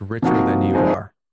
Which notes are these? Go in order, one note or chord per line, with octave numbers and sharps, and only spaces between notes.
C3 F3 A#3 D#4 F#4
F3 G#3 C4 D#4 G#4